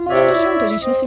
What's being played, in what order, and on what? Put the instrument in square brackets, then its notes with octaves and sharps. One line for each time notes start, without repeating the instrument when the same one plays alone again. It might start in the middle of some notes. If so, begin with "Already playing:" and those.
[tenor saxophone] C3 [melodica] C#5 D5 E5
[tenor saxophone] E4
[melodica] E5
[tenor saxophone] C4 [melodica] D#5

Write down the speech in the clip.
morando junto, a gente não se